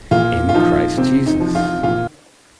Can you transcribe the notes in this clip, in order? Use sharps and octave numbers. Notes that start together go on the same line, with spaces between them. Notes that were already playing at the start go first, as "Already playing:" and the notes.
A#2 F4
F4
F3 D#4
C3 C4
D#4
F3
F4
A#2 F4